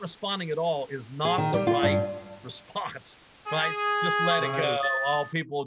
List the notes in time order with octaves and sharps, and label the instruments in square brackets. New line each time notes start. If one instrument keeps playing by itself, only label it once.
[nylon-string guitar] G#4
D#3
G3
F4
G2
[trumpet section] G#4
[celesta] C#6
D#6 A6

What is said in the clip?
responding at all is not the right response, right? Just let right. it go. All people